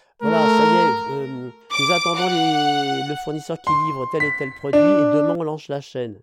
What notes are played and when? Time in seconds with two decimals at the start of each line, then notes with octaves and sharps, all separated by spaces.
0.22 A3 A#4
1.72 D6
2.16 F#5
3.67 C6
4.20 B6
4.73 D4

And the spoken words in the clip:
voilà, ça y est, euh, nous attendons les, le fournisseur qui livre tel et tel produit et demain on lance la chaîne.